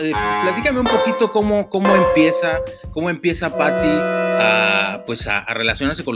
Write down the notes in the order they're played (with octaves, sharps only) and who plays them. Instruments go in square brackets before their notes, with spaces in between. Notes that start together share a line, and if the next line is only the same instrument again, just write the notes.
[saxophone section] G#2
[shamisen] A4 C5
[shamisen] F4 C#5 [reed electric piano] C5
[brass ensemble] F#3 E4 F4 B4 D#5 E5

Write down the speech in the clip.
Eh, platícame un poquito cómo, cómo empieza, cómo empieza Patti a, pues a, relacionarse con